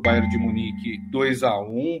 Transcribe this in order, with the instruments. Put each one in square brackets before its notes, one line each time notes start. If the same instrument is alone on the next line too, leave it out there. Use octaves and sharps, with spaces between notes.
[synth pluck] F2 [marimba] G3 A3